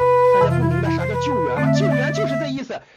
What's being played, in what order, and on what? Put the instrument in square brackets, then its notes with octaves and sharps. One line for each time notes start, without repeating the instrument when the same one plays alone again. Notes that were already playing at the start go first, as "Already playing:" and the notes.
Already playing: [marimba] E2 C3 [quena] B4
[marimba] F2 C3 E3
[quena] F4
E4
F4
E4
C5
B4
[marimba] D3 A3 C4 [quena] D5
[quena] E5
D5
E5
D5
E5
E5